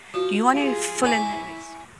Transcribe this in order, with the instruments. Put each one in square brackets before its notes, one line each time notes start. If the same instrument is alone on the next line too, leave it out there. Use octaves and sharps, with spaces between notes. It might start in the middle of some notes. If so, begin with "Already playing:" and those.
[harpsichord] F3 [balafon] F#4
[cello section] F4 G#4 [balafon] G4 F5
[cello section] E4 [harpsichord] C#5 G#5 D6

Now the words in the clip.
Do you want to fill in the rest?